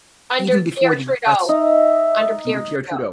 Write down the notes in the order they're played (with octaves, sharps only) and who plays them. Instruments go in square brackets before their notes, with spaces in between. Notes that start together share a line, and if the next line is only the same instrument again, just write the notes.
[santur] D#4 [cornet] E5